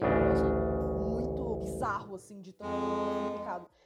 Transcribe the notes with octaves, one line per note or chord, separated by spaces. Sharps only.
A1 D2 C#3 D4
F2 G#3